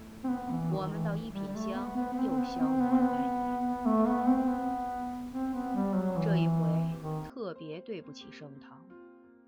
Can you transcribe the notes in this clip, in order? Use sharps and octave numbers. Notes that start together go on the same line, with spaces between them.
C4
B3
E3
D#3
E3
G3
G3
A3
B3
B3
B3
C4
C4
B3
C4
B3
C4
B3
B3
A3
B3
C4
B3
C4
B3
G3
F#3
E3
D#3